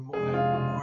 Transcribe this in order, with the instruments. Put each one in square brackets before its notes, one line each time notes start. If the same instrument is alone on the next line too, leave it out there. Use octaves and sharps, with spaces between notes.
[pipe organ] F2 C3 G#3 D4 [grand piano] G#4
[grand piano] F4
F4